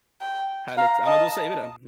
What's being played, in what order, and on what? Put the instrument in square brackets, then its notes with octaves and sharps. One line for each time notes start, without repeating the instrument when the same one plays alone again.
[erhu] G5
[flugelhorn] F5 [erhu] A#5
[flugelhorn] D#5 [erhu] A5